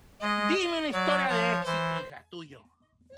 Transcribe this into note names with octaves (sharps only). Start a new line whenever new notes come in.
G#3 D#5
F#3 D5
F3 C#5
E3 C5